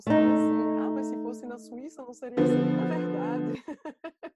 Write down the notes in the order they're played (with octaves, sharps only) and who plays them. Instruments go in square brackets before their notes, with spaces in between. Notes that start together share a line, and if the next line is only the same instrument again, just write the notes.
[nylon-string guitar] A3 D#4
[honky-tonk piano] D3 F3 B3